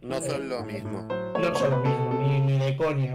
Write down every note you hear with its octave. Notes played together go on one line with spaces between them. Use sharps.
E3
G#3
A2
A2
F#3 C5
A3 C#5
C#5
B2 C5
B4
B2 A4
A4
C3 A4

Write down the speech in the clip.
No eh, son lo mismo. no son lo mismo, ni, ni de coña.